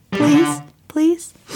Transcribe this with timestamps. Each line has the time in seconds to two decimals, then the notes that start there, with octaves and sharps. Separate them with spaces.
0.13 G3
0.20 A#2
0.27 E3
0.34 D3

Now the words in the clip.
Please? Please?